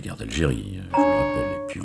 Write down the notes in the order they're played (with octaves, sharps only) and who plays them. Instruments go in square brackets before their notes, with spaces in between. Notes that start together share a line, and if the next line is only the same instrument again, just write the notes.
[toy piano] D4 A#5 [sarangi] C#5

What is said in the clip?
guerre d'Algérie, je vous le rappelle. Et puis